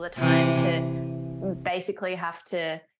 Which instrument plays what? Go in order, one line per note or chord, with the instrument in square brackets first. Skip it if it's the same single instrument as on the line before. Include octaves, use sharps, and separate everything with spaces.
[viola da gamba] C3 E3